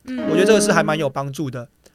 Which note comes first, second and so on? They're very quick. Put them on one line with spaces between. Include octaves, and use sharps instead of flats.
D#4 C#4 G#3